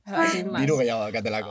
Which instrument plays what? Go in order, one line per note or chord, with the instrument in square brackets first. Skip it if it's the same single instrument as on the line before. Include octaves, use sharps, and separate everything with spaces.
[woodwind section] G#3 E4